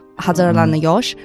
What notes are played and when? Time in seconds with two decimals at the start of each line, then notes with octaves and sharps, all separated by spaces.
0.25 G3
0.32 D#3
0.39 C4
0.47 A2